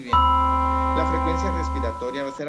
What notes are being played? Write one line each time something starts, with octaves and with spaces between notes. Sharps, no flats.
D2 C4 B5 E6